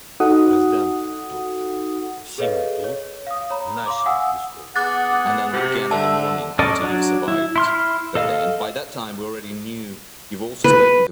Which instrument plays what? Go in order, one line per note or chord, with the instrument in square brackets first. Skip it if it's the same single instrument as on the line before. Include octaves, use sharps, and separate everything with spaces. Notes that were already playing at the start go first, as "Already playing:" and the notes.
[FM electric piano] D#4 F#4 A4 F#5 D#6
[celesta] G#4 A4 B4 C#5 D#5 F5
C#5
F5 D#6
C#5 A#5 B5
F5 C6 D6
F5 F#5 G#5 D#6 E6
[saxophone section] B3 G#4 [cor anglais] F#5 [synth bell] D6 F#6 A6
[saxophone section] C3
[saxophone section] D3 [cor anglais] E5 [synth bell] A5
[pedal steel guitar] C#4 A4 D5 D#5
F#3 D4
E4
E4 C6 F6
A4 D#5 F5
[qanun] B4